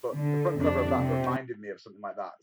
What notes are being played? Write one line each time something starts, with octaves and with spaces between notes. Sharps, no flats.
D3
F2 C3 D4
C3 C4